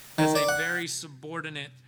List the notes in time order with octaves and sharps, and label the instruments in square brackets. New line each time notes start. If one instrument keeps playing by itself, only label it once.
[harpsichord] D#3
D5
F#5